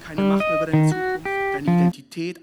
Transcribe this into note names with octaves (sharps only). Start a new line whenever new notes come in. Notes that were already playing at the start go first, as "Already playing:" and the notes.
G3
D#5
D#3
F#4
G4
F3